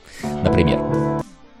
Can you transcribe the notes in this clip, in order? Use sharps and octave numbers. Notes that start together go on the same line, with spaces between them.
D2
D3 A3 E4 B4
D2
D3 A3 E4 B4